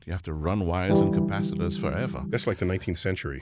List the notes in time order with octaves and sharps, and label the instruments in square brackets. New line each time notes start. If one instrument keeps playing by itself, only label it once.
[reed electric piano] D3 E3 G3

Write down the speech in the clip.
You have to run wires and capacitors forever. That's like the 19th century.